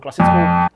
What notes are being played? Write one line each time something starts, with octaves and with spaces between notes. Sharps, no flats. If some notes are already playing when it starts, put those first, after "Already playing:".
F2